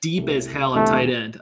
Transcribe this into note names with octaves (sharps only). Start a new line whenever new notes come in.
C2 C3 A3 E4 G4
E1 E2 D3 A3 C4 G4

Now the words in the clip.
deep as hell at tight end.